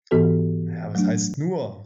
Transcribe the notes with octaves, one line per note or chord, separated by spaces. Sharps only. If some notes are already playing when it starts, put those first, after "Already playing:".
G#2 E3 B3 F#4 A4
F#3 A3 D4